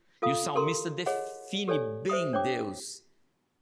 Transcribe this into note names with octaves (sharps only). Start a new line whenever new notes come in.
F4 A4 F5 D#6
G4 A4 A#4 A#5 C6
G#4 C#5 D#5 F#5
G4 A4 C#5 D5 G#5
C5 E5 D#6
D4 C#5 G5 D6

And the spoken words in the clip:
E o salmista define bem Deus.